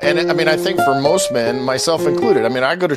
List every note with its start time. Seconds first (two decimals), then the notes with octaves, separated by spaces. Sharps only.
0.03 F3
0.78 F5
1.05 D5
1.47 G#4
1.98 F3
2.22 G4